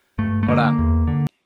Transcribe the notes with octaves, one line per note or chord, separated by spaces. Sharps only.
G2 A3
A3
D3 A#3
E2
D3